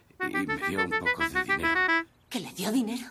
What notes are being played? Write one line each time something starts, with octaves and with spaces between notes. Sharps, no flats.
F#4
G4
A4
G4
A4
A4
B4
E4
F#4
G4
E4
F#4
E4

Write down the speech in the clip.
me dio un poco de dinero. ¿Que le dio dinero?